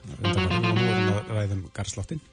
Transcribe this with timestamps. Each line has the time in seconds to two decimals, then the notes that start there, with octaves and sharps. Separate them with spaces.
0.25 F3
0.38 F#3
0.51 F3
0.64 F3
0.77 F#3